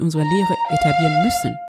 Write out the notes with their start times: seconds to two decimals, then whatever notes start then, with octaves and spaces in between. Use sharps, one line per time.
0.20 A#5
0.69 F5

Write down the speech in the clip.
unserer Lehre etablieren müssen.